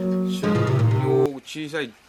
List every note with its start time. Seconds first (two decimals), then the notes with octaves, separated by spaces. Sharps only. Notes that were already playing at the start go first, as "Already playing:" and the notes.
Already playing: F#3 A#3
0.43 F3 G#3
0.55 C#3 F3
0.67 C3
0.79 A#2
0.91 C3